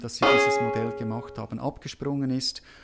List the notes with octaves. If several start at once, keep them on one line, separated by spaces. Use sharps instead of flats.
C#4 G#4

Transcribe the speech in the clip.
dass sie dieses Modell gemacht haben, abgesprungen ist